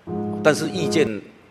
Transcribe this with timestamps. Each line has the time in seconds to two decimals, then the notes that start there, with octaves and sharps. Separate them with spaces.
0.07 G#2 F3 G#3
0.73 G#2 F3 G#3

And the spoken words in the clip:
但是意见